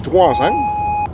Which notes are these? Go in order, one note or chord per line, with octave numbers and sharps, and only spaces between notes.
G#5